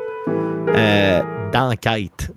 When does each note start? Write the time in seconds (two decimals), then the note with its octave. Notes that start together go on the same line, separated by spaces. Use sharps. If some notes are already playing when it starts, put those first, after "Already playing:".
Already playing: A4 B4
0.27 A2 E3 G3
0.67 G#4 A#4